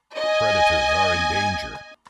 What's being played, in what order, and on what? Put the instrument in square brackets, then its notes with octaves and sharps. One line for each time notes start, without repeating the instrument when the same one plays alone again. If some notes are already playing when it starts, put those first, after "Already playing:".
[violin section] D#5 [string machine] G#5